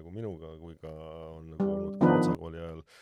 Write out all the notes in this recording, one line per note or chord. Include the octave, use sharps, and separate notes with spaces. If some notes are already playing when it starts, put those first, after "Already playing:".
G3
D#3 F3 B3 D4 D#4 B4